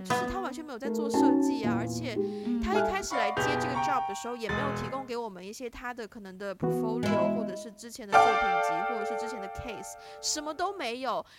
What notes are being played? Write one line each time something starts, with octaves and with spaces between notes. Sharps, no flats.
B3
A3 A#4
C#4 D#4 F#4 G#5 A5
E2 A#2
G#3 G4
G4 A4 E5 G#5 F6 F#6
D5 D#5 F5 F#5 B5 C#6
F#1 B2 G4 G#4 G6 F7
G5 A#5 C#6
E1 G#3 A6
E3 B3 F#4
G#3 E4
A4 D5 F5 G5 D6